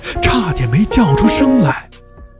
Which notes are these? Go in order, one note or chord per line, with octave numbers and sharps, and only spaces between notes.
F4
F#4
A#4
G#4
D#4
C#4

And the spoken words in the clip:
差点没叫出声来。